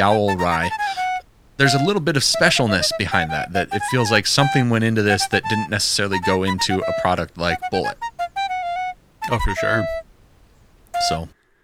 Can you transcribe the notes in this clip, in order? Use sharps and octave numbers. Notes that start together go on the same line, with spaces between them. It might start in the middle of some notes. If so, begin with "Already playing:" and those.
G5
A5
A#5
A#5
A#5
A5
G#5
G5
F#5
F5
E5
E5
F5
E5
D#5
E5
G5
F#5
G5
F#5
F5
G5
G#5
B5
A#5
G#5
G5
F#5
G5
G5
A5
A#5
A5
A#5
B5
A#5
F#5
E5
F#5
F#5
G5
G#5
A#5
F5
G5
F#5
F5
F#5
A5
A#5
B5
A#5
E5
F5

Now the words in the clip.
Owl rye, there's a little bit of specialness behind that. That it feels like something went into this that didn't necessarily go into a product like Bulleit. oh for sure. So